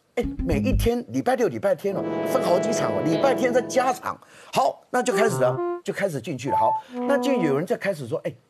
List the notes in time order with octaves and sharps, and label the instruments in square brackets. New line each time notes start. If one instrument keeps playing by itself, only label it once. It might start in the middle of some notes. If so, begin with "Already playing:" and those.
[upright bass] C#4
C4
G#2
G#1
[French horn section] D2 A#2 E3 G#3 E4
[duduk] G4
C3
C3
F4
[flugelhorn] A5
B3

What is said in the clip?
哎，每一天礼拜六、礼拜天哦，分好几场哦。礼拜天再加场。好，那就开始了，就开始进去了。好，那就有人在开始说，哎，